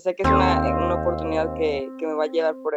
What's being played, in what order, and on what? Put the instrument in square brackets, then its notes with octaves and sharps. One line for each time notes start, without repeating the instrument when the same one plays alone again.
[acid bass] D#2 [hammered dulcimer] C4